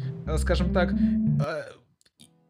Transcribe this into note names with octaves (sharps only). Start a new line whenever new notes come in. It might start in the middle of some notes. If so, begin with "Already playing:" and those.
Already playing: C3 E3
C2
G3
A3
D3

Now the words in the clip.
э, скажем так, э,